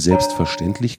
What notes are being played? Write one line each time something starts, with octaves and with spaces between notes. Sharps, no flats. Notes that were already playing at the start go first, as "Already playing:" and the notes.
D4 C#5 A#5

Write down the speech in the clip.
selbstverständlich